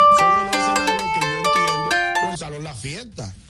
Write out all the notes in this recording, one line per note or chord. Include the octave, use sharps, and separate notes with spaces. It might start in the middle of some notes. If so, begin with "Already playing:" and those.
Already playing: D5
G4
D4 C5
C5
A4
A4
A4 C5
D5
A4
D5
F4 G5
A5